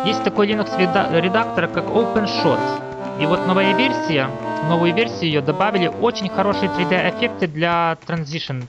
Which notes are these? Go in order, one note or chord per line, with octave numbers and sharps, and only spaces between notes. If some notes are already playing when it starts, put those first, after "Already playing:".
Already playing: C4
A2
A2
A3
C4
A2
A#3
A2
A2
G3
A#3
A2
D4
C3
C3
G3
D4
C3
D#4
A#2
A#2
A3
D#4
A#2
A#3
G2
G2
F#3
A#3
G2
A3
G2
D4
D3
A3
G2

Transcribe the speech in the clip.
Есть такой Linux редактор, как OpenShot. И вот новая версия, в новую версию ее добавили очень хорошие 3D эффекты для transition,